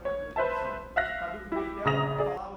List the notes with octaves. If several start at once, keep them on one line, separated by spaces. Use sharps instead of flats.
C#5
B4 C5 E5 A5
E5 F5 F#6 A#6
E4 G4
A#1 C#3 A#5 D#6 A#6 F7
G#4 D5